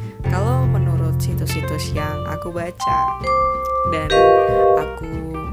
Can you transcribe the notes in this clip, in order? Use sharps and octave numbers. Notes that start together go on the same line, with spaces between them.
F2 C3
G5 C6
C5 D6
G4 A#4 B4 D#5 F5 C#6